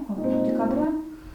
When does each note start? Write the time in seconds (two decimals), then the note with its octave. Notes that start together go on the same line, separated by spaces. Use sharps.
0.17 A#2 D#4
0.24 C4
0.32 D#4
0.46 A#2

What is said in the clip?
э, декабря,